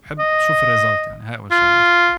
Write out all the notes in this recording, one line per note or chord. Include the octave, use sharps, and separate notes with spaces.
D#5
F4